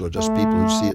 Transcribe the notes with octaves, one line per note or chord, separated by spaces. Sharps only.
A3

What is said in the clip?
or just people who see it